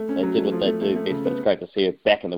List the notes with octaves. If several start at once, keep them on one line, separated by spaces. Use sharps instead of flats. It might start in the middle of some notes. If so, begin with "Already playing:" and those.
Already playing: A3
C#4
F#3
A3
F3
A3
A3
A3
C#3
B3